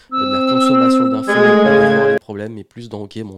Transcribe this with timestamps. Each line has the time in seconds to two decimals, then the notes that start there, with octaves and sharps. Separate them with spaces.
0.12 C4 E6
1.28 G#3 A3 G#6
1.65 C#3